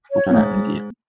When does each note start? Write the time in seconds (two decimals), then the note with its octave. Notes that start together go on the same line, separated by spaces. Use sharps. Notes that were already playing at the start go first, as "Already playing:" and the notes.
0.11 C#5
0.29 G#2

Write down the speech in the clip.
bu dönemde diyelim.